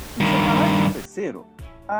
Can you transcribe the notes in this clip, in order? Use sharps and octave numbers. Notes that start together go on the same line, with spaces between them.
G2 D#3